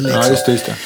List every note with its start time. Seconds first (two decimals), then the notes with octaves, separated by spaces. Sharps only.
0.05 C5
0.15 D5
0.25 F#5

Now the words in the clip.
Liksom. Ja, just det, just det.